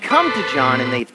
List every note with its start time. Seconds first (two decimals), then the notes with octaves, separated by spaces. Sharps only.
0.11 A4 B4 C5 A5 B5 D6
0.53 A#2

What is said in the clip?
come to John and they've